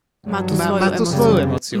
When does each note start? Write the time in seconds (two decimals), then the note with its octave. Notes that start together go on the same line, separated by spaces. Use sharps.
0.28 G2 F#3
1.09 F#2 C#3 G3